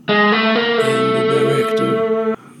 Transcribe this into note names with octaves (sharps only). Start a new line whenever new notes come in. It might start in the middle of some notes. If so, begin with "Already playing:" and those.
G#3
A3
A#3
A3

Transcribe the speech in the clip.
and the director,